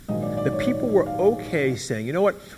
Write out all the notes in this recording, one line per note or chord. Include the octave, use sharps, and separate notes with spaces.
A#1 G#2 D#3 F#3 D#5
D5
D5
C#5
D5
F5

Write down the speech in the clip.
The people were okay saying, you know what,